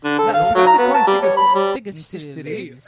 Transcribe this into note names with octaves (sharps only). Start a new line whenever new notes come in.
D3
A4
F5
F#3
A#5
B3
A5
G3
C#5
B5
G3